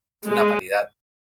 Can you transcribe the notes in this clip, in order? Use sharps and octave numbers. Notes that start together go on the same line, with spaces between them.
G#3